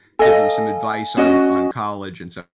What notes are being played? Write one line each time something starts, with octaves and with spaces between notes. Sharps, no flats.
A4 D#5 F5 G#5
C#4 F#4 D#5